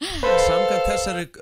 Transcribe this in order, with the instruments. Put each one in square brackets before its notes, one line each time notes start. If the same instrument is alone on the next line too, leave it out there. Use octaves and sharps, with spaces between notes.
[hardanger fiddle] A4 F5 [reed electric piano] B4 C5